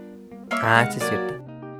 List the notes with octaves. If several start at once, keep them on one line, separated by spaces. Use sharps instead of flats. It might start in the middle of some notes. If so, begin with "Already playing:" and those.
A#3 C#5 E5
G#3 B3 F5 F#5
F#3 A#3 F#4 D5 G#5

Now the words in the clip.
Ah, sí es cierto.